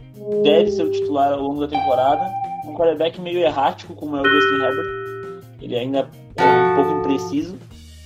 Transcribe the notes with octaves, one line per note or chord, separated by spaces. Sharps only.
G#3
G4
G5
G4 E6 F#6 A#6 D#7 G7
F3 F#4 A4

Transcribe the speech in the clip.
deve ser o titular ao longo da temporada um quarterback meio errático, como é o Justin Herbert. Ele ainda é um pouco impreciso.